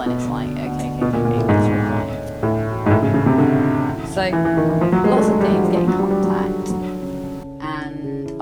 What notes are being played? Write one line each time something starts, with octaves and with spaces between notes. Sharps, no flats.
B2
B2
A#2
A#2
A2
G#2
A2
G#2
A2
C#3
C#3
C3
D3
E3
E3
D#3
E3
F3
F#3
G#3
A3
G#3
G3
F#3
F3
F3
F#3
G3
G3
F#3
F#3